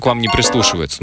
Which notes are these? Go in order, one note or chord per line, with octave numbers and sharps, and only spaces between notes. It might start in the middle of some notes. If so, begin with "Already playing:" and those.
G#5
F#4 F5 A#5
B3 D4 C#5 A5
G#3 C4 D#6